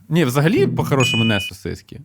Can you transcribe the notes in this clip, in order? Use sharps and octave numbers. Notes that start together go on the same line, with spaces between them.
B2 E3 A#3
D#7 F#7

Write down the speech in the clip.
Ні, взагалі, по-хорошому, не сосиски.